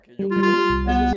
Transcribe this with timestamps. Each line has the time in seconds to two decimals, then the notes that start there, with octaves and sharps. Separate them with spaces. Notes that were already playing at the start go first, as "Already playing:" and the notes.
0.19 G3
0.31 F4
0.36 G3
0.43 F4
0.54 G3
0.70 C2
0.87 B3